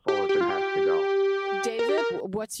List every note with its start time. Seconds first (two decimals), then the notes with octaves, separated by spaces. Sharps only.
0.08 G4
0.29 G4
0.41 F4
0.50 G4
1.79 A#4
1.89 G4
1.98 A#4